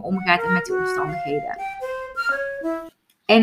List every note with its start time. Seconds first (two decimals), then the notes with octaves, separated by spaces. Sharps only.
0.13 F#5
0.36 A#4
0.67 F#4
1.07 F5
1.57 G5
1.81 C5
2.16 F6
2.31 C#5
2.62 E4